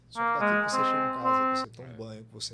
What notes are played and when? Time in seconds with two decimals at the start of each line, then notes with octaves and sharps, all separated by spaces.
0.17 A#3
0.40 G#3
0.73 C4
1.24 C4